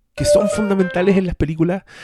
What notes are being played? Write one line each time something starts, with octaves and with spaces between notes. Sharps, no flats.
D4
D#5
A#4
C4
C#3